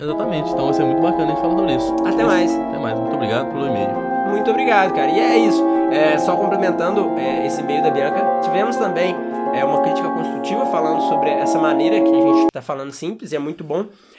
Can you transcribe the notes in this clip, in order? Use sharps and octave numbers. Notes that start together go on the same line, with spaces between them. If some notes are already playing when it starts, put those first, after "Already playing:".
G#3 E4
F3
G#3 E4
C4
F4 G#4 E5
C4
F4 G#4 E5
E4
A#4 C#5
E4
A#4 C#5
G3
A#3 C#4
G3
A#3 C#4
E4
A#4 E5
E4
A#4 E5
C4
F4 A#4 F5
C4
F4 A#4 F5
F3
C4 G4 C5
F3
C4 G4 C5
C4
E4 G#4
C4
E4 G#4
E4
G4 A#4
E4
G4 A#4
C#4
G4 C#5 E5
C#4
G4 C#5 E5
F3
G#3 C4
F3
G#3 C4
A#3
E4 A#4 F5
A#3
E4 A#4 F5
F3
C4 F4 G#4
F3
C4 F4 G#4
C4
G4 C#5 F5
C4
G4 C#5 F5
C4
F4 C5
C4
F4
C5
A#3
F4 G#4 E5
A#3
F4 G#4 E5
C#4
G4 C#5
C#4
G4 C#5
A#3
F4 G#4
A#3
F4 G#4
G3
C#4 E4
G3
C#4 E4
G#3
E4 A#4 F5
G#3
E4 A#4 F5
C#4
E4 G#4 C#5
C#4
E4 G#4 C#5